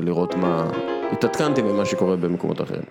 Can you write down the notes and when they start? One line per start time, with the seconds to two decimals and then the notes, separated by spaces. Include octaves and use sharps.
0.15 G#4
0.30 C4 E4
0.44 C#4 F4
0.59 A#4
0.73 C#4 F4
0.87 F4 G#4
1.02 E4 G4 A#4
1.24 E4 G4
1.45 F4 G#4 C5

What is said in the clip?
לראות מה, התעדכנתי במה שקורה במקומות אחרים.